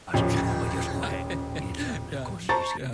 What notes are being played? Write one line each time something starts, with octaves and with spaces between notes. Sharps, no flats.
D#1 A1 C#3 F3 C#4
C5 A5 A#5 C#6 A6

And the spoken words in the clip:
Altså, som om, at jeg skulle have et eller andet Ja. ja. godt. Så siger jeg, Ja.